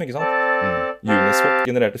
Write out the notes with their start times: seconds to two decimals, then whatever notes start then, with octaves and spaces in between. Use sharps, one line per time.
0.18 C4 A4 D5 A5
1.07 C4 G4 F5 A5